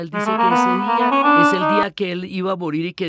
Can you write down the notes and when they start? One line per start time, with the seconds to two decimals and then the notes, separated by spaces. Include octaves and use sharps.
0.14 G#3
0.26 A3
0.38 A#3
0.50 B3
0.87 A#3
1.00 B3
1.12 C#4
1.24 D4
1.61 D#4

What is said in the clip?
Él dice que ese día es el día que él iba a morir y que